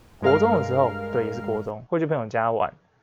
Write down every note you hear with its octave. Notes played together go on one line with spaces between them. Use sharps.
G2 G#3 A#4 F5 F6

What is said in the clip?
国中的时候，对，也是国中，会去朋友家玩，